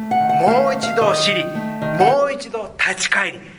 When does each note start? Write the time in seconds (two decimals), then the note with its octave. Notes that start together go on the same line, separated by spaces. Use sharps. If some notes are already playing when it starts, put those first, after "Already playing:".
Already playing: A3
0.11 F#5
0.20 D#3
0.29 F#5
0.47 A3 F5
0.74 D#3
0.83 F5
1.01 D#3 D#5
1.28 D#3
1.55 A3
1.82 D#3
2.00 F#5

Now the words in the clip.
もう一度知りもう一度立ち返り